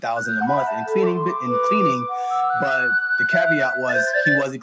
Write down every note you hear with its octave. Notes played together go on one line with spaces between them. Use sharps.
F#6
G6
F#5 A5
B5
E5
A5
A4 B5
D6
C6
D6
B4
F#5 D6
E6
F#6
E5
A6
C5 G6
D5 A6
A6